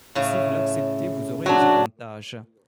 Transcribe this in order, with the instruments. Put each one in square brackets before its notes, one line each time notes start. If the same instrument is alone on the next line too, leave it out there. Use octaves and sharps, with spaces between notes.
[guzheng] A2 C#3
[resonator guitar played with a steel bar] F#3 D4 [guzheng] F#4